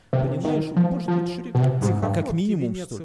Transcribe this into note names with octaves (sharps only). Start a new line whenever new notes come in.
C3
D#3
F3
F3
B2
C3
G#2
G2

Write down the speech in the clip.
Больше. Понимаешь, может быть череп... ну, как минимум венец что ли.